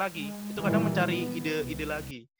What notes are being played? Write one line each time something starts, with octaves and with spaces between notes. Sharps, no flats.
G#3
A#2 D#3 E3 G3 G#3
B3
C2